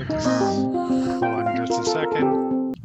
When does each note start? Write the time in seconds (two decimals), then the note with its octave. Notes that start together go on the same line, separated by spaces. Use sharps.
0.10 D#4
0.25 C4 D#5
0.41 G4
0.58 C4
0.74 F4
0.90 C4
1.06 F4
1.22 F4 G5
1.38 F4
1.46 F5
1.54 C4
1.70 F4 A#4
1.87 F4 A4
2.03 F4 A#4
2.12 A4
2.19 C4 G4
2.31 C4 A4
2.51 C4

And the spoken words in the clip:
Um, Hold on just a second.